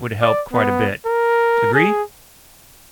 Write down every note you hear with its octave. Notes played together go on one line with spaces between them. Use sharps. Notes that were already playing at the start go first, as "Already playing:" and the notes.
D5
B3
A#4
G#4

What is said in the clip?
would help quite a bit. Agree?